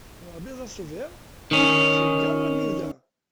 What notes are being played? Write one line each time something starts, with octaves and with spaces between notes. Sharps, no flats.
D#3 C#4